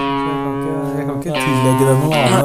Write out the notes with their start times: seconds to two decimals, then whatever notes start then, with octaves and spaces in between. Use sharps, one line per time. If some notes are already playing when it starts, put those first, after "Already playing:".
Already playing: C#3
1.36 C3
2.13 A#2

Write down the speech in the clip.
Altså. Så jeg kan ikke, jeg kan ikke tillegge det noe annet